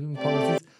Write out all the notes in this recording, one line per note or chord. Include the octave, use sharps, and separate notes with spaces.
A3 C4 G4 D5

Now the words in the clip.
این پارازیت